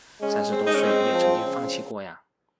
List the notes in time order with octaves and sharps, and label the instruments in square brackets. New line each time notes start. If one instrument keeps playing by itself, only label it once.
[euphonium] G#3 [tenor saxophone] C#4
[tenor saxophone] C4
[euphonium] G#3 [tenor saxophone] D#4
[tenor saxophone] C#4
C4
[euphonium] F3
C#3